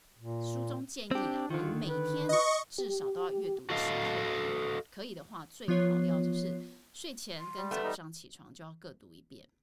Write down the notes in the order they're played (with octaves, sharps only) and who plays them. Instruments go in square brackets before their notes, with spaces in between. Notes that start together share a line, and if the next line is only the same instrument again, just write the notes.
[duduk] A#2
[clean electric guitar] C4 G4 [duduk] D4
[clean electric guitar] D3 D#3 [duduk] F4
[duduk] B4
[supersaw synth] D#5 C#6
[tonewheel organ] G4
[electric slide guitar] F#4 A4 D#5 F5
[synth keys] F3 B3 F4 C#5 F#6 C7
[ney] C6
[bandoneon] G3
[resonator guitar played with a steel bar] A3 B3
[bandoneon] G3 D#4